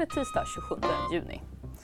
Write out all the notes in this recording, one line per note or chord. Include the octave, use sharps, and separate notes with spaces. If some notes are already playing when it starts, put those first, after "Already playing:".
D#6
F3 D4 C6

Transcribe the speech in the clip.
det tisdag 27 juni.